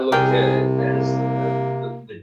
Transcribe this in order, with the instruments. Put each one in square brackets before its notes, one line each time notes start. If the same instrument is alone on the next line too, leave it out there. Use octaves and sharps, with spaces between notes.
[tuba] C2 [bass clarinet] C3 [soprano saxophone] G#4 [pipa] A#4 D5 G5
[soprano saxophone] A#3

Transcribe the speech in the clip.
looked at it as uh, the, the